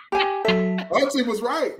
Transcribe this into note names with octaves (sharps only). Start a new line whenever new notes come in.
G4 G#5
F#3 A4 E5